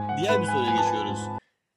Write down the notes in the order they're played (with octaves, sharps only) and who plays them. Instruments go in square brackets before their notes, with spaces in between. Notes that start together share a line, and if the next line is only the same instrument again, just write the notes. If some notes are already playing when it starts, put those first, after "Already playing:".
Already playing: [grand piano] G#2 G#5
F#5
G#2 B4
G#5
F3 G#5
A5
G#5
G#2